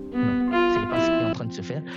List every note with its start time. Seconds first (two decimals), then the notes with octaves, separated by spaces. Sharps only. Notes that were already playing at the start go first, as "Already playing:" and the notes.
0.13 B3
0.52 F4
0.91 E4